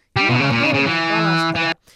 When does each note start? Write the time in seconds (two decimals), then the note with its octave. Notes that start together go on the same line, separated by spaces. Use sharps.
0.17 G3
0.29 B2
0.40 C#3
0.51 A#2
0.63 C#3
0.74 C#3
0.86 E3
1.55 E3